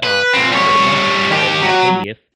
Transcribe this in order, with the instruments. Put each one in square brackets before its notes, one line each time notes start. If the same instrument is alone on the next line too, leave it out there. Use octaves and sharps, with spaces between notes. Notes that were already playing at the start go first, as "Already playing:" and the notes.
[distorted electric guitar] B4
A#2 C4
G3 C#5
D#2 G4
F#3